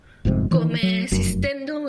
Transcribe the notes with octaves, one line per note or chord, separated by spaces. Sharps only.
G1 F2 G#2 C3
D#3 E3 F#3
F#3
F1 F#2